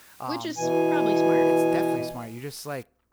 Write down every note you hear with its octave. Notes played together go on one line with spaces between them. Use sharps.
B2 E3 G#5